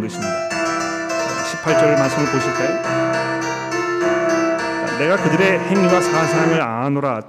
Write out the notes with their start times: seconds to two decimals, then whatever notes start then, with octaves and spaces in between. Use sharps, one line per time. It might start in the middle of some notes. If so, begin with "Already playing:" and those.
Already playing: G2 F3
0.14 F5
0.22 E5 G5
0.51 G2 E3 F5 A5
0.65 E5 G5
0.80 D5 F5
1.09 C5 E5
1.19 A#4 D5
1.29 C5 E5
1.38 D5 F5
1.68 E2 C3 E3 E4 G4
1.97 D5
2.04 C5
2.11 A#4
2.19 A4
2.26 E4 G4
2.40 F4 A4
2.55 E4 G4
2.84 C2 C3 E3 C4
3.13 A#3 D4
3.42 G4 A#4
3.72 F4 A4
4.01 C2 C3 E3
4.29 E4 G4
4.59 A#3 D4
4.87 A#3 D4
5.17 C2 A#2 F3
5.75 C4 E4
5.89 F4 A4
6.03 G4 A#4
6.14 F4 A4
6.23 E4 G4
6.33 E2 D3 F3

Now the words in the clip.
것입니다. 18절 말씀을 보실까요? 내가 그들의 행위와 사상을 아노라